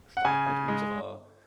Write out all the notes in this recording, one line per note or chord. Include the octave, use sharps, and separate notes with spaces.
F#5
C#3 G#5
C#3
G#3